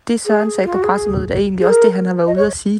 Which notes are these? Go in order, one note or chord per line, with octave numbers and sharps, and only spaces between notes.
G#4
F4
F#4
G#4
G#4
A#4
D#5
C#5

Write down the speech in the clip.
Det Søren sagde på pressemødet er egentlig også det, han har været ude at sige